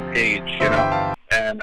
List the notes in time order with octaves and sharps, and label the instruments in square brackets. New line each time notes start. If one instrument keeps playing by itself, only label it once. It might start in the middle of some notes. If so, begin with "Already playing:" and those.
Already playing: [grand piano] D2 C3 F3 C4
G1 G2 E3 C5 E5
E5 G5
F5 A5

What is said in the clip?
page, you know, and